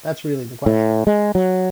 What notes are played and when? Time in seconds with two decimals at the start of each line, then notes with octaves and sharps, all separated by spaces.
0.66 A2
1.07 G#3
1.35 F#3